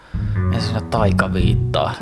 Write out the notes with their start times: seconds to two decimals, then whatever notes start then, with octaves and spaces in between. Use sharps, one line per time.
0.14 G#2
0.35 F#2
0.56 E2
0.98 F#2
1.19 F#2
1.40 B2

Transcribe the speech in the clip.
Mä sano taikaviittaa.